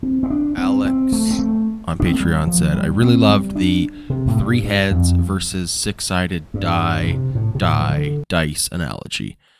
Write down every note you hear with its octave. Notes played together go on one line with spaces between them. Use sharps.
C4
C4
D4
C4
C4
A3
C4
A3
D4
C4
A3
G3
F3
G3
C4
G3
D4
C3
A2
G2
G2
F2
G2
A2
C3
A2
C3
A2
F3
D3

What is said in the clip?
Alex on Patreon said, "I really loved the three heads versus six sided die die dice analogy."